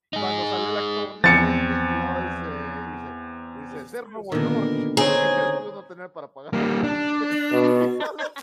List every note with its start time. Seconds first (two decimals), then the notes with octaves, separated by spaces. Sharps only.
0.13 D#4 G#4
1.24 E2 F3 C4 A6 C#7
4.32 A#2 D3 D#3 B3 A#4
4.97 D3 B3 C4 D#4 G#4 C#5 A#5
6.53 G3 A#3
6.84 D4
7.52 B2